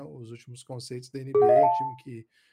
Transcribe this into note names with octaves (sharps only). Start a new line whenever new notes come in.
G#4
F#5
D#5
F5
A5